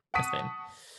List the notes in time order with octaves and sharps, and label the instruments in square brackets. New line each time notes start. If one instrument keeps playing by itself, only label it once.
[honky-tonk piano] F#5 A5 C#6 D#6 B6 D#7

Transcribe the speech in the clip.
Está bien.